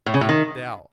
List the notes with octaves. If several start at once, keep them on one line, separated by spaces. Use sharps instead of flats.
A2
C#3
A2
D#3